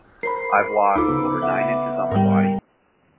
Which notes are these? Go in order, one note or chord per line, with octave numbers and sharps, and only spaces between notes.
A#4 C5 B5 C7
D2 D#4 F4 A4 C5 B5 D6
C#3 B3
B4 E5 F#5
G#2 G3 A#4 G5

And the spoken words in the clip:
I've lost over nine inches on my body